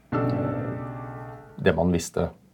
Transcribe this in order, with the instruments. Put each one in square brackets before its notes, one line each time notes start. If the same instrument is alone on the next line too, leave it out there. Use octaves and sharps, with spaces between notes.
[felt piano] B1 C#3 D4 G4 A4 E6